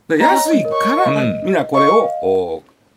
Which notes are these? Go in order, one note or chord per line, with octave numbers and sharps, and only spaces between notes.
D#5 A#5
C#5
D#5
A#4
C#5 C#6
D#5
D#5 C#6
F5